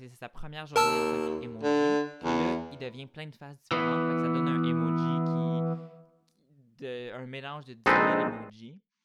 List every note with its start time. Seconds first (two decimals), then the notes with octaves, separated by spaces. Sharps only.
0.76 D#2 A#4 A5 E6
1.63 D3
2.24 E2
3.71 E3 B3
7.86 A#1 G#3 C4 D#4 A4 B4